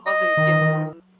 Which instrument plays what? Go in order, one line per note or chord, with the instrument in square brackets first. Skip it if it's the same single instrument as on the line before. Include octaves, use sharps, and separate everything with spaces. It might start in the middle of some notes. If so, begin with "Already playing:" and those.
[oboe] D#5
[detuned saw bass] D#3
D#3